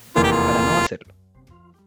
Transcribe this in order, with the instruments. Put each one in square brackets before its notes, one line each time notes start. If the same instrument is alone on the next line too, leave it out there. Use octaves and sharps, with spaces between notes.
[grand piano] F1 E2 E3 A#3 [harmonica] F4
[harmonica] G4
F4